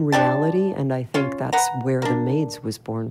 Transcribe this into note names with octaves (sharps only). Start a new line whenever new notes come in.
F3 D4 G4 A5
C#4 F4 C#5
B4 F#5 A#5
A#3 D4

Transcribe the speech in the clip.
reality, and I think that's where The Maids was born